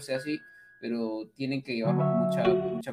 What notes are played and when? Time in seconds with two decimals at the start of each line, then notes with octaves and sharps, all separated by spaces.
0.14 F#6 G#6
1.84 D3 F#3 C#4
1.99 E5 F5 C#6
2.45 F#4